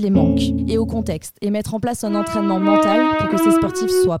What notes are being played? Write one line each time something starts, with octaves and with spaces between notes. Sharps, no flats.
E2 A#2 A3 C4 C#4
E4
D#4
E4
F#4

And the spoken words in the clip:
les manques, et au contexte, et mettre en place un entraînement mental pour que ces sportifs soient